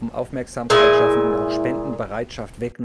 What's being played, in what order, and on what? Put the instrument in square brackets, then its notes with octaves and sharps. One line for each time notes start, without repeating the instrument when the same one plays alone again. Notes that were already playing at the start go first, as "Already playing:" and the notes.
[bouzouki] A#2 G#3 E4 G#5